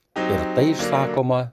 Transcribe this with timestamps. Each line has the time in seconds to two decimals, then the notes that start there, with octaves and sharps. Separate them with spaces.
0.16 F#3 C4 D#4 G4
0.79 D3 F#3 A#3 D4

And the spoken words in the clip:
Ir tai išsakoma